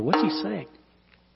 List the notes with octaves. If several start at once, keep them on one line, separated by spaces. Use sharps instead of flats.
D#3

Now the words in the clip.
What's he saying?